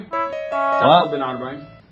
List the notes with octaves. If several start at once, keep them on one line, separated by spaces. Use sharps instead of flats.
E4 C#5
D#5
C#4 E5
D#5
E5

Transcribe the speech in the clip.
It's What? not called ben arba'im.